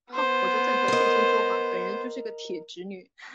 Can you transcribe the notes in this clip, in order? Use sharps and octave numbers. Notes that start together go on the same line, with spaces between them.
B3 C5
A#4 D#5